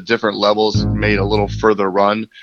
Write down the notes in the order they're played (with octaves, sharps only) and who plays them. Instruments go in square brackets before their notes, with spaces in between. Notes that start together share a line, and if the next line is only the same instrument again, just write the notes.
[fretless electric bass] A1 G#2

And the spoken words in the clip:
different levels made a little further run.